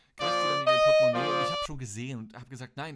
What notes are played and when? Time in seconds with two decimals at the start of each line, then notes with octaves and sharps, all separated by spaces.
0.20 A#2 F3 D5
0.67 D#5
1.13 A#2 F3 D5